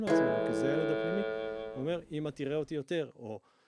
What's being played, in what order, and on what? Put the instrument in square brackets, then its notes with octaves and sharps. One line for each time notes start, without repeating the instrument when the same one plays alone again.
[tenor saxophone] A2 [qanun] E3 G#3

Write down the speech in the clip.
לעצמנו, כי זה הילד הפנימי. אומר, אמא תראה אותי יותר, או